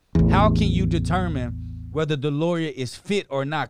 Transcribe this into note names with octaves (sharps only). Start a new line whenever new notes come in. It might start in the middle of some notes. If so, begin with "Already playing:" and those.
A1 E2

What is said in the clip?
How can you determine whether the lawyer is fit or not?